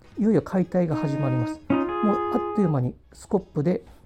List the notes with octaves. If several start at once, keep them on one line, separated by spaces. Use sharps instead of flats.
D#4
C#4 D#4 F4 A#5
G#4